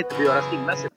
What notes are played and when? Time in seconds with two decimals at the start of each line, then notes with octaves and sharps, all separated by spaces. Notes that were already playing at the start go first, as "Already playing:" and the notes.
Already playing: B3 F#4
0.10 F#2 C#3 E3 C#4 E4
0.25 E4 G#4
0.72 C#3 E3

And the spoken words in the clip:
inte får göra stimmässigt.